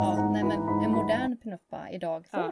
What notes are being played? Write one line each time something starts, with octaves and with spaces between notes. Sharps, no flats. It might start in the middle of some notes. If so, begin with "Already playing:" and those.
Already playing: G#2 E3 D#5 F#5 A#5
G#2 F#5 A#5
E3 B5
G#2 B5
E3 B5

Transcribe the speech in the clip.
ja nej men en modern pinuppa idag får Ja.